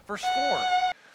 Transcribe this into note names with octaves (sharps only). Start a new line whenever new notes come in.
F#5